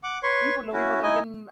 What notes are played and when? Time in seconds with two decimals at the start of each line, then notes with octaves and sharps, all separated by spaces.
0.04 F#5 D6
0.23 B4 C#5 C6 C#6
0.73 C#4 E4 F#4
1.03 D#4 E4 D#5 G#5